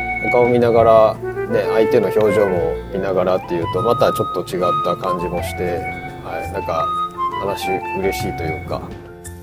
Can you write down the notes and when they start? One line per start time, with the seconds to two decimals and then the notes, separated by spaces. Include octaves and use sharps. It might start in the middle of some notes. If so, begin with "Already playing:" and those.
Already playing: F#5
0.69 F#5
0.78 E5
1.21 F#4
1.35 G4
1.49 B4
1.63 A4
2.25 C5
2.37 B4
2.48 A4
2.91 B4
3.13 C5
3.34 G5
3.43 B5
3.48 A5
3.62 B5
3.77 D#6
4.62 D#6
5.04 C6
5.18 A5
5.33 G5
5.41 E5
5.47 F#5
6.29 F#5
6.33 G5
6.54 A5
6.74 D#6
7.17 C6
7.32 B5
7.46 A5
7.61 G5
7.81 A5
8.02 F#5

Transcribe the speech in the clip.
お顔見ながらね、相手の表情も見ながらっていうとまたちょっと違った感じもして、はい、なんか話嬉しいというか